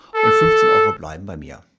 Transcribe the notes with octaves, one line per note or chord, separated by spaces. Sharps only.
A4